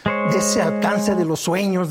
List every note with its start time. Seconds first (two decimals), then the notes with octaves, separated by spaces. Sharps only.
0.06 G#3 C5 C#5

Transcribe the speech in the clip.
de ese alcance de los sueños,